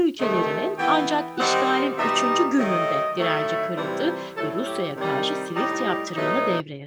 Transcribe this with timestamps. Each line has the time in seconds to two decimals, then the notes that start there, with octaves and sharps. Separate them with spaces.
0.19 C3 D#3 A3
0.78 E3 B3 E4 G5
1.38 D#3 G3 C4 D#4 F#5
1.97 B2 G3 D#4 E5
2.57 D#3 F#3 A3 D#5
3.16 D#3 F#3 A3 E4
3.77 C3 E3 G3 C4 E4
4.36 A2 F#3 A3 A4
4.66 G4
4.96 C3 D#3 G3 D#4
5.56 A2 G3 D#4 G4
5.86 G4
6.15 B2 F#3 A3 D#4